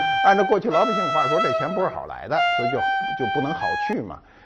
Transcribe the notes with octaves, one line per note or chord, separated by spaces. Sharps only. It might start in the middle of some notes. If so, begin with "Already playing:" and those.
Already playing: G5
E5
F5
G5
G5
G#5